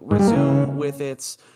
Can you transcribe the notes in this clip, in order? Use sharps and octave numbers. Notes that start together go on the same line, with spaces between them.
G#2
G3
A#3
C#3